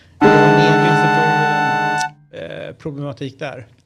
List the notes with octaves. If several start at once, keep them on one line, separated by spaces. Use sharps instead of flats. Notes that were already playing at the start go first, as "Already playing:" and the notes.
D3 D#3 G#3 F#5 A5